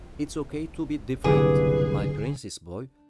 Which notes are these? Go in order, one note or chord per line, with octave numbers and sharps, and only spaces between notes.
F#1 C2 G2 D3 G#4 B4 D6 D7